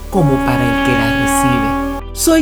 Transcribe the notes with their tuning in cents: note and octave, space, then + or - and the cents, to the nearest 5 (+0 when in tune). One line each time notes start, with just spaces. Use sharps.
C#4 +0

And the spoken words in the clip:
como para el que la recibe. Soy